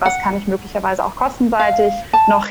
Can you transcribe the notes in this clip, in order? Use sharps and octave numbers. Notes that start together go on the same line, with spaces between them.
F#5
F5
A5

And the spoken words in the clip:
Was kann ich möglicherweise auch kostenseitig noch